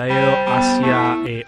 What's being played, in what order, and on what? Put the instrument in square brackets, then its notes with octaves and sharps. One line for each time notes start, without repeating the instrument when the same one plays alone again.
[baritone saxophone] G3 [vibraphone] C5
[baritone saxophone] G3 [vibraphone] B3
[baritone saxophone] A3 [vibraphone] E4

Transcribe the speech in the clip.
Aedo hacia eh,